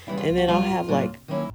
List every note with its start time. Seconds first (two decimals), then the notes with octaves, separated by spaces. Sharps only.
0.07 C#3 E3 G3 E4
0.18 F4
0.28 F4
0.38 F#4
0.47 B2 G3 C4 F4
0.89 A2 F#3 A#3 D4
1.28 D#3 F#3 A#3 C#4 E4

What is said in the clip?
And then I'll have like